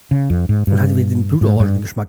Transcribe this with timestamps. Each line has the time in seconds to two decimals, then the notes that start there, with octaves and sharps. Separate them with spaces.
0.11 C#3
0.30 F2
0.49 G#2
0.67 G2
1.41 G#2
1.60 G2